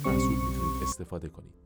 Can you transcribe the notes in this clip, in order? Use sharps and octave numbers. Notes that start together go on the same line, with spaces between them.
B1 C#3 G3 C4 C#6